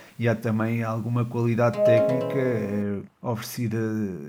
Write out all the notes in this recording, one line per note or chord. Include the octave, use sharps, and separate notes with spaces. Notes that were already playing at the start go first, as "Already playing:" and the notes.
G#3
C4
C#4
E3
C4